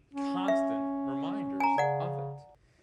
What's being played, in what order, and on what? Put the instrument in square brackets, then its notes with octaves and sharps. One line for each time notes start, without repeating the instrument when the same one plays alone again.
[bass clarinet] C#4
[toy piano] E5
G#5 A#5
[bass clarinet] C#3 [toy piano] D5 F#5